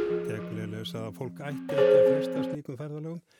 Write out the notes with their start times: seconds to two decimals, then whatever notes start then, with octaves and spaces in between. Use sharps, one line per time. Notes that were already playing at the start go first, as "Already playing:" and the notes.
Already playing: F4 G#4
0.10 F3
0.38 F3
0.66 F3
0.94 C4
1.23 F3
1.49 C4
1.69 C#5
1.78 F3 G#4 C5
2.06 C4
2.35 C4